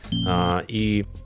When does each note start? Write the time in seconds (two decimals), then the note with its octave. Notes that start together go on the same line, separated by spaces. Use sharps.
0.12 A#2 F3 A#3 C#4 G7